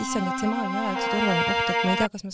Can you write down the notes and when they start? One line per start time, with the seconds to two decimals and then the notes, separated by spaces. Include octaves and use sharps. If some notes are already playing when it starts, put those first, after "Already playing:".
Already playing: C4
0.95 A#3
1.88 A#3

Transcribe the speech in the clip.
issand, et see maailm ei ole üldse turvaline koht, et ma ei tea, kas ma